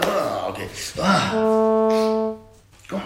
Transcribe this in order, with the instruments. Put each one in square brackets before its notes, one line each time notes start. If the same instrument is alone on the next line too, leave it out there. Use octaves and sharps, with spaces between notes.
[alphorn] A3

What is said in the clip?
ah, okay. Ah. Komm,